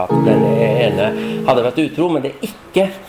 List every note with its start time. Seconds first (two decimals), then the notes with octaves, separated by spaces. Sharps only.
0.09 C#3 E3 A3 G#4 A#4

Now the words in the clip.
at den ene hadde vært utro, men det er ikke